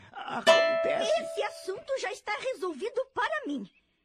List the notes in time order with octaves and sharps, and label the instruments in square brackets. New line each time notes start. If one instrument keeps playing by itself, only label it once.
[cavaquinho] D5 E5 B5 C6